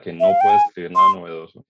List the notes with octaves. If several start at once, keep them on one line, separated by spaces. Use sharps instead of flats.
E5
F5
G5
G#5
C6